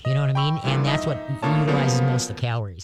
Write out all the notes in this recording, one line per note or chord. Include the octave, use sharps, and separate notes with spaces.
D#5
G5 B5 C#6 E6
A#2 D3 E3 G3
D#4 D#5 E5
A2 A#3 D4 F4 C#5 A5
C#3 F3 F#3 A#3 B3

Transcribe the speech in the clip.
You know what I mean? And that's what utilizes most of the calories.